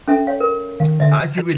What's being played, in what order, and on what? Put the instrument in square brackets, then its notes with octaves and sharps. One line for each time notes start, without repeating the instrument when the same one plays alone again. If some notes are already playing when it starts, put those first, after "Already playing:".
[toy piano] C#4 A4 E5
C#5 F5
A#4
[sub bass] D#3 [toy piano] F5
[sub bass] D3 [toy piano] D#5 E5